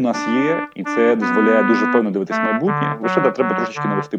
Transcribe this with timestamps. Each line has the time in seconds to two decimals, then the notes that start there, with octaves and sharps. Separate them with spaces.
0.13 D4
0.85 D4
1.21 B3
2.30 A3
2.67 D3
3.03 F#3
3.39 F#3
3.76 D3